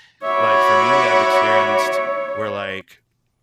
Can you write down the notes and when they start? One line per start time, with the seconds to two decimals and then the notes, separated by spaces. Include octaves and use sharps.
0.23 F#4 C#5 E5 B5 D6